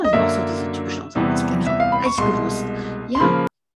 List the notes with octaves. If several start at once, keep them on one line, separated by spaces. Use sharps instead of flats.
D#5
F#2 D3 F#3 A#3 D4 E5
E2 C3 E3 G3 B3
E5
F5
B5
C#6
C2 B2 G#3 C6
C6
C#3 F3 A#3 B5